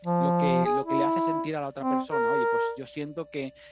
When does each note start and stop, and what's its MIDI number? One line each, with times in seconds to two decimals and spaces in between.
0.05 0.64 53
0.65 0.79 68
0.85 1.44 64
1.82 2.00 60
2.11 2.72 70